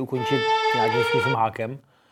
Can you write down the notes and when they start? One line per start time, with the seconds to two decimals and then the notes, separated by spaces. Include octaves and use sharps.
0.18 A4
0.92 A#4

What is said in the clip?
ukončit nějakým svým hákem.